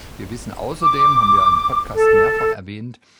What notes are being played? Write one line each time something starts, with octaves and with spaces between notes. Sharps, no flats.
D6
A4